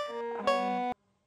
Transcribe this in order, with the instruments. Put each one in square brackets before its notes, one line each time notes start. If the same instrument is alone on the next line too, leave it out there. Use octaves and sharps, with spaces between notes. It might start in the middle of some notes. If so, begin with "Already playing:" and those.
Already playing: [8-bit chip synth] D5
[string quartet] A#3
[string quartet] B3 [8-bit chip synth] C#5